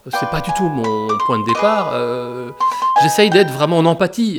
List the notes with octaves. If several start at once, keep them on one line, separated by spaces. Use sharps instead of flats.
F4 B4 D5 G5
G#5
B5
D6
C6
C6
G#4 B4 D#5 D6
C6
B5
C6
D#4 B4 D#5 G#5
G5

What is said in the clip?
c'est pas du tout mon point de départ. Euh, j'essaye d'être vraiment en empathie